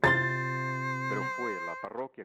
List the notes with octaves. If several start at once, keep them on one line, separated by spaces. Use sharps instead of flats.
C3 F4 C5 C6 A6